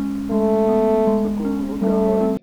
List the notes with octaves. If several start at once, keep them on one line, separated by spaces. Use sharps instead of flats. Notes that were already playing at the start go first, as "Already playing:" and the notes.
Already playing: G#3 C#4
G#3 A3
B3
G#3
C#4
G3 A3
C4